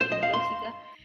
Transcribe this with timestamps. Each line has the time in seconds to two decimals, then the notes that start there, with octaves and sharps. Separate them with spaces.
0.01 C5
0.12 D#5
0.23 F5
0.34 C6